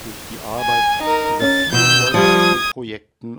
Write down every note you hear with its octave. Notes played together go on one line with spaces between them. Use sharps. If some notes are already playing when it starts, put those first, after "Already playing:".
G#5
D#4 A#4
C#4 A6
B2 E6 G6
F3 G3 D#6 G#6